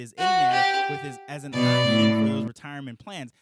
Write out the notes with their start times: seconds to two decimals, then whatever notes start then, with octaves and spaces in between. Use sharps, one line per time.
0.18 F#4
0.52 G4
1.53 B2 D5
1.87 A2